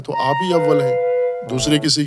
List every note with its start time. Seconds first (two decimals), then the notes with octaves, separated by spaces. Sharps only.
0.13 A#5
0.51 B4 F5
0.83 B4
1.47 A2